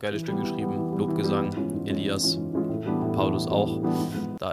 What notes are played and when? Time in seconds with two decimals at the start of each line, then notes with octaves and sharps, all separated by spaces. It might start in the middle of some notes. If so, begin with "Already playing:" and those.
0.11 E3
0.28 G3 B3
0.43 E3
0.60 G3 B3
0.76 E3
0.92 G3 B3
1.08 E3
1.24 G3 B3
1.41 G#2
1.56 E3 G#3 C#4 F4
1.73 G#2
1.89 E3 G#3 C#4 F4
2.05 G#2
2.21 E3 G#3 C#4 F4
2.37 G#2
2.53 E3 G#3 C#4 F4
2.69 A2
2.86 E3 G3 B3 D4
3.02 A2
3.18 E3 G3 B3 D4
3.33 A2
3.50 E3 G3 B3 D4
3.66 A2
3.83 E3 G3 B3 D4
3.99 G#2
4.14 F3 G#3 B3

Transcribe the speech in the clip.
geile Stücke geschrieben. Lobgesang, Elias, Paulus auch. Da